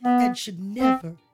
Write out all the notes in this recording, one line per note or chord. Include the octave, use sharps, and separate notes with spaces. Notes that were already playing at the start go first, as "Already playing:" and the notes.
B3
C4